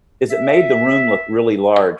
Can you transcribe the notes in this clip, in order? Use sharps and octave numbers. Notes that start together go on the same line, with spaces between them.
E5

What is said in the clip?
is it made the room look really large.